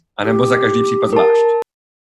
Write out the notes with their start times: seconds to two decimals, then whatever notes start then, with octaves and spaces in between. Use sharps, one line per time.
0.23 G4
1.13 A#4 A5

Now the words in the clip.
anebo za každý případ zvlášť.